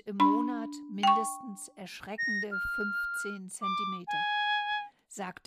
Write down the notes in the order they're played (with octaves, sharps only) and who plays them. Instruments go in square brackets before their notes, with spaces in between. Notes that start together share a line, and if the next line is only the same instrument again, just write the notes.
[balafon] D4 B5
G5 C#6
[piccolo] A#6
F6
D6
G#5